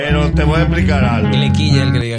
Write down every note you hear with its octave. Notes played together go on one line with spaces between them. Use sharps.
C#2 E3
C#2 E3
D#3
C#2 D#3
E3
F#2 F#3
C#3 G#3
A#3
C#3 G#3
F#2
C#3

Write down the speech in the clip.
Pero te voy a explicar algo. Y le quilla el que diga.